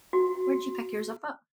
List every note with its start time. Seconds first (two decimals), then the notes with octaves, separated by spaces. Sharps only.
0.13 F#4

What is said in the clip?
Where'd you pick yours up at?